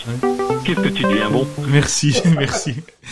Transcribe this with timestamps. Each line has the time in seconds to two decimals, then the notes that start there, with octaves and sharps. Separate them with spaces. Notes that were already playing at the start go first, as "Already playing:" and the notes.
0.23 B3 G4
0.39 G4
0.50 C3 A4
0.77 G3 B4
1.04 G3 C5
1.13 D5
1.21 C5
1.31 D3
1.58 D3